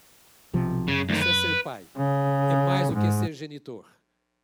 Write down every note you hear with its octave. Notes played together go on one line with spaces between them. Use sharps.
B1 C3 F3
F#2 C#3
D2 D#3
B4
C#3
G#2